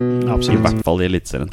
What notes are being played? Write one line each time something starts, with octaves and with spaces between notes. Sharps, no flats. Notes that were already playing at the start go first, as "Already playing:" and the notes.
Already playing: B2
A2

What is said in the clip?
I hvert fall i Eliteserien.